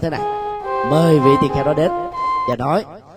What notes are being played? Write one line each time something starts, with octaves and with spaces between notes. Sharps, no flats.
G#4
G4 C5
C4 C6
C4 G#4
F4
C6